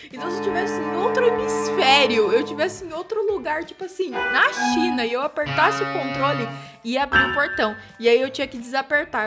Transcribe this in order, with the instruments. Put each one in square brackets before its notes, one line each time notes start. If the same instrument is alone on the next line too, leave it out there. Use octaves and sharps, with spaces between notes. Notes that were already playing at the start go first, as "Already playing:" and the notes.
[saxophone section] G#2 D3
[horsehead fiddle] G4 B4
B3 G#5
[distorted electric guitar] C#3
[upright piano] E6 G6 A6 F7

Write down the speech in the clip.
Então, se eu tivesse em outro hemisfério, eu tivesse em outro lugar, tipo assim, na China, e eu apertasse o controle e abrir o portão. E aí eu tinha que desapertar.